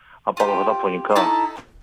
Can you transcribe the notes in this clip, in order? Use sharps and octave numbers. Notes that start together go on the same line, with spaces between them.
F4 G4
D#4 E4 A4 A5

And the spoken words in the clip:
압박을 하다 보니까,